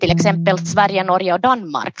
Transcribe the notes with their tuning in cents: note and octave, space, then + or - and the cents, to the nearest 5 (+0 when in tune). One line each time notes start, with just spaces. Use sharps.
E3 +25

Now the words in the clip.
till exempel Sverige, Norge och Danmark